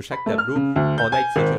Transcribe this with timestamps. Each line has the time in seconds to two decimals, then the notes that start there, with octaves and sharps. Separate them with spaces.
0.12 B5
0.26 A3
0.38 F6
0.56 C#3
0.76 D2
0.98 G6
1.12 G#5
1.36 G#1